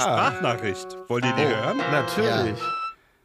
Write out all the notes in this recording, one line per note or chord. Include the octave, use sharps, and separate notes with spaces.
F#3
C3 C5
A#2 E3 A#3
E6